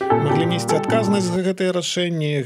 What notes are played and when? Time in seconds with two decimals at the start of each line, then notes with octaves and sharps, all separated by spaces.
0.01 G4
0.10 A#2 A4
0.29 A#2 G4
0.49 G3
0.68 G3 A4
0.88 A#2
1.07 A#2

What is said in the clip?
маглі несці адказнасць за гэтыя рашэнні.